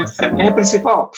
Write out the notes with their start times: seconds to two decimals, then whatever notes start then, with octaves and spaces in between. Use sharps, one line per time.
0.19 F#3 A#3 D4 F4 D#5
0.31 F1 A#1 F3 G#3 C#4 G#4
0.43 A4 C5 C#5 D#5 E5 A5
0.82 A4